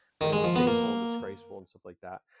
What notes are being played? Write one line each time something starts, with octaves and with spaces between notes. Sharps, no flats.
D#3
G#3
F3
B3
A#3